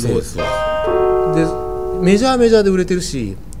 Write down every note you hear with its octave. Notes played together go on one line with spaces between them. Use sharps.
C4 D#4
F#4 A4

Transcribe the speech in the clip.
そうですそうでメジャーメジャーで売れてるし